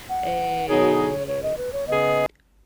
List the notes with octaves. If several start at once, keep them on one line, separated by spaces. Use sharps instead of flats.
F#5
B2 F#3 D#4 G#4 C#5
C#5
D#5
B4
C#5
C#3 B3 G#4 D#5